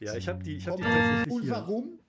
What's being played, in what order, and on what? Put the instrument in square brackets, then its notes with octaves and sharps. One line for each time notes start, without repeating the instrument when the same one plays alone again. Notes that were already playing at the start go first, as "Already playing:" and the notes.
[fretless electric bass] F#2
[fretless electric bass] A1 F#2 [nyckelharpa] A#3 A5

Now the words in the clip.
ja, ich habe die, ich habe die tatsächlich Und warum?